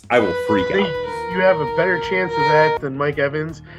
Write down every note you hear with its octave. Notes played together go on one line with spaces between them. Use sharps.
B4
B4
B4
A#4
A#4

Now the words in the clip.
I will freak I out. you have a better chance of that than Mike Evans